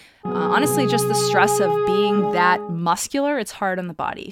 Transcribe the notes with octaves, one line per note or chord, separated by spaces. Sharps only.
F#3 B3 G#4
C3 F#3 B3
G#3 D4